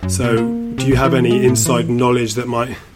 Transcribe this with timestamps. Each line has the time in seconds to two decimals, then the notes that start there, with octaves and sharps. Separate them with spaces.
0.03 F#2
0.24 B2
0.37 A#3
0.78 C3
0.91 A#1
1.04 E3
1.31 G#3
1.48 A2
1.66 E3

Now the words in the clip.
So, do you have any inside knowledge that might